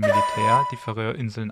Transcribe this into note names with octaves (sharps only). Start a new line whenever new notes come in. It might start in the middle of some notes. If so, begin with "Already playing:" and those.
D#5
D5
B5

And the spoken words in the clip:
Militär die Färöerinseln